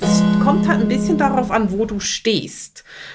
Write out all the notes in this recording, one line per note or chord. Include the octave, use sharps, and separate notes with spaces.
F3 G#3 B4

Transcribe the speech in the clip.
Es kommt halt ein bisschen darauf an, wo du stehst.